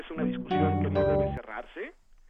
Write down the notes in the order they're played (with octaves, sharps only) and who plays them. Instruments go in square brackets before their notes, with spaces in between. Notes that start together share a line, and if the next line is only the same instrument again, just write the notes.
[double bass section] B2 [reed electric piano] F#3 B3
[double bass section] F#2 D#3 G3 [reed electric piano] F#3 D4 [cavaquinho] F#4
[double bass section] C#2 [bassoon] G3 [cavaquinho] G5